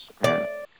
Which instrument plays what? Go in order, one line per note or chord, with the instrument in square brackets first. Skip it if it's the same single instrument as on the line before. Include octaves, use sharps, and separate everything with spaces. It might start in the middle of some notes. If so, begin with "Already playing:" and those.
[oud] D5